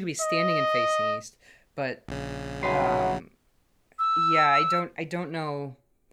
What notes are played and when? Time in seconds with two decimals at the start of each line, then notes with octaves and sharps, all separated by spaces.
0.21 D#5
2.09 A#1 C#3
2.63 C2 F#3 D#4 B4 E5 F#5 C6
3.99 E6